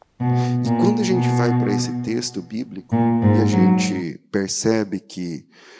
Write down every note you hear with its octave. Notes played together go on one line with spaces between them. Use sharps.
B2
A#2
B2
A#2
G#2
F#3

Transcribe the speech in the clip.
E quando a gente vai para esse texto bíblico e a gente percebe que,